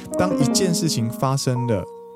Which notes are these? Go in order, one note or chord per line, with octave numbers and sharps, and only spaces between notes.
D#4
D4
C4
A#3
G#3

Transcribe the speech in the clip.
当一件事情发生了